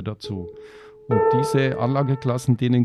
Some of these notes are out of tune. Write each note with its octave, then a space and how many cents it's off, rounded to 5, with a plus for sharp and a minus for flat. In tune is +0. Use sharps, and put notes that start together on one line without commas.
A4 -45
A4 +15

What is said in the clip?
dazu. Und diese Anlageklassen, denen